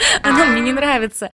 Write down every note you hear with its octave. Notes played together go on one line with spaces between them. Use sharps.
G#3
E3
D4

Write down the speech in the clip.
оно мне не нравится.